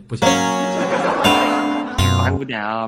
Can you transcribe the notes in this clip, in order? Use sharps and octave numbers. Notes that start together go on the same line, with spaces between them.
F#3 A#3 C#4
A3 B3 C4 D4 F5
F#2 B2 F4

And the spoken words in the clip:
不行，啥优点啊？